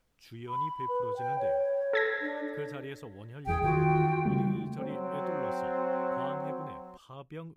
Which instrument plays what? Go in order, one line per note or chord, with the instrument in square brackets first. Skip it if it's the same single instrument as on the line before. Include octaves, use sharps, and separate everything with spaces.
[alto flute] B5
B4
G5
C#5
[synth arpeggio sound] A4 G#6 A#6
[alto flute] D4
[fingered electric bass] F#1 E2 [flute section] G#4 G5
[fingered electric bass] D#3 [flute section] F4 F#4 G5
[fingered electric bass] C#3 G3 A3
[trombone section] F#3 C4